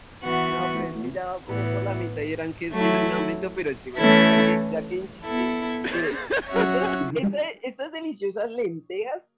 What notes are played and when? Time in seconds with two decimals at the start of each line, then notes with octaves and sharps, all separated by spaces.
0.21 E3 B3 F#4
1.47 A2 E3 B3
2.71 F#3 A3 E4
3.96 E3 A3 C#4 E4 A4
5.22 B3 E4 A4
6.47 F#3 C#4 F#4 C#5 E5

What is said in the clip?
No, pero es que ya va como por la mitad y eran que, que soy muy hambriento, pero sí, bueno, ya que, ya que insisten, estas, esta- estas deliciosas lentejas